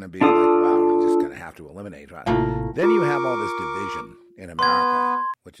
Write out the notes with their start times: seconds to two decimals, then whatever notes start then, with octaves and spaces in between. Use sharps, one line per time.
0.21 D4 F4 A4 D#6
2.26 A1 A2 C3 A3 A#3 E4 F4 F5
2.83 F4 A#4 C#6 D6
4.59 B3 B4 C6 G#6